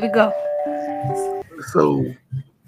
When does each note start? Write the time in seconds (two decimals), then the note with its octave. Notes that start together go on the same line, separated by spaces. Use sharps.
0.02 D5 F#5
0.23 D5
0.31 E5
0.45 D5
0.59 F#5
0.66 D4
0.87 D4 G5
1.09 G4 F#5